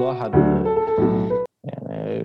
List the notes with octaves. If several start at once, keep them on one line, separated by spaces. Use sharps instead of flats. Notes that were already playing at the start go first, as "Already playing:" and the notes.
Already playing: F#4
D2 D3 F#3
A4
A4
A4
B1 A2 F#3
B4